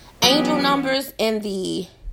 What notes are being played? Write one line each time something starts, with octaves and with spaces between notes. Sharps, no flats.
E3 F#3 B3 C#4 G4 G#4